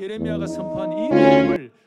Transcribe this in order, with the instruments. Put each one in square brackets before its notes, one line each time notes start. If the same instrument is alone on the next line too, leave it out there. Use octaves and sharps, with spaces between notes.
[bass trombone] E2
D#4
[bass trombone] D2 [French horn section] C#4 F4